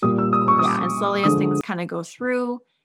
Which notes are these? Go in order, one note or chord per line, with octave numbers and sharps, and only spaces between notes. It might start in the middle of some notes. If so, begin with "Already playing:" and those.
A#2 G3 D#6
E6
D#6
C#6
D#6
D6
D3 F3 G#3 D#6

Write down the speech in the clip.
And, of course. Yeah. And slowly as things kind of go through,